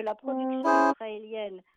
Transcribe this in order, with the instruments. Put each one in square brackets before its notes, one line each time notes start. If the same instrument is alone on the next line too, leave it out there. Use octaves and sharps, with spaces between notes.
[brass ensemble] C4
[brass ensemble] C#4 [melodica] E4 G#4 C5